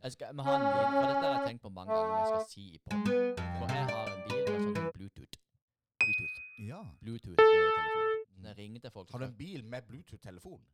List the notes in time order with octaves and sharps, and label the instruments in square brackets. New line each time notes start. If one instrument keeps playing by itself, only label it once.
[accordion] C#4
A3
[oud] G#3
B3
F2
C3
D5
D5
B4
G#3
E3
[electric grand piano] D#7
A4